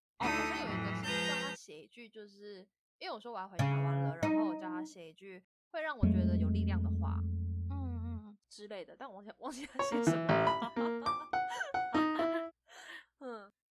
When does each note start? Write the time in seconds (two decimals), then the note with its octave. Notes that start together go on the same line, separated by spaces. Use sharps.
0.19 D2 D3 D#4 E4 A4 D#6
0.61 F2 A2 E3 F#3
1.03 F3 G#3 B4 A#5 G6
3.59 C#3
4.23 D#4
6.03 F2 F#3 G#3 A3
9.79 C#5
9.92 A#3
10.07 E3
10.29 A1
10.47 B5
10.76 A#3
11.06 D6
11.33 F#5
11.74 F#5
11.94 D#4
12.19 E4